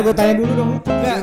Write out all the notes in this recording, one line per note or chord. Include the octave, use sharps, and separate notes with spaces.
D#4 D5 E5
A2 D#3 G3 A#3
D#2 G#3 C4 B4 C5 E5